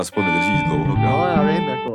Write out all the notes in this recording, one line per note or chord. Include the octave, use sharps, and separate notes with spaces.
D4
D3
E3
D3
C#3
A2 G4
G3 A4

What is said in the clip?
aspoň vydrží dlouho, kámo. No já vím, jako,